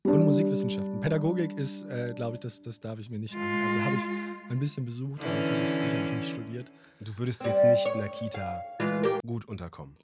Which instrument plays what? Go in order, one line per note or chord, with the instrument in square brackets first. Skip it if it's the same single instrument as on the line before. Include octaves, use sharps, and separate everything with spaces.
[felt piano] G3 D4
[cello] G#3 F4
[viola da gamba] D3 E3 C#4
[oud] G3 C4
C#5
F5
E3 G#3 F4
G4 A#4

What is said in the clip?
Und Musikwissenschaften. Pädagogik ist, äh, glaube ich, das, das darf ich mir nicht an. Also habe ich ein bisschen besucht, aber das habe ich sicherlich nicht studiert. Du würdest jetzt nicht in der Kita gut unterkommen.